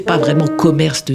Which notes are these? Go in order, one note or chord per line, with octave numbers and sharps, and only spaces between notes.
A3
D#3
D4
D#4